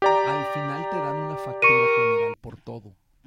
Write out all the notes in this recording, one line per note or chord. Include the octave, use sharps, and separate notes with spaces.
G4 D5 A#5
A#4 C#6 C#7 D#7